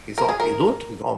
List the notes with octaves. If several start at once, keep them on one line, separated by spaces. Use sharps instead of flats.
A#4
G#4
A#4